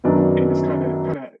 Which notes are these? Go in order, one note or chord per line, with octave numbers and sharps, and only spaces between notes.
F#2 D#3 F#3 B3 D4